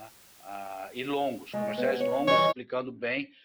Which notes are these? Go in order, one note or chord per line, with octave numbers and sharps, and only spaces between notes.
G#3 A3
B3
C#5
E3 G3 C#5 D#5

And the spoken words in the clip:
Uh, e longos, comerciais longos explicando bem,